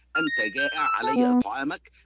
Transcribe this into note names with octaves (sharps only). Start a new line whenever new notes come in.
F6
A#6
G6
E6
A4
B3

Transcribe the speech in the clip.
أنت جائع علي إطعامك